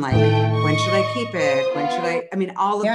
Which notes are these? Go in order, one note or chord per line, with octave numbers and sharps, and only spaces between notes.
A2 D#3 E3 A3 G5
D#5 C#6
C5 D#6
B3 F4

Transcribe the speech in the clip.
Like when should i keep it? When should i i mean all of yeah.